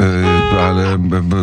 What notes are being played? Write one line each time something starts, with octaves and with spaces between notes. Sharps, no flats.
G#4